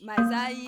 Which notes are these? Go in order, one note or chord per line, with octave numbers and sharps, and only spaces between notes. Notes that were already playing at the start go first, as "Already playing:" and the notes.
A#3 D#6 G6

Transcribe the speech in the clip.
Bom, mas aí.